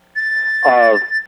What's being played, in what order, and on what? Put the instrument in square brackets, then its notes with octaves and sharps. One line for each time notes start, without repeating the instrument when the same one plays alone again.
[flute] A6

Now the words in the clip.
of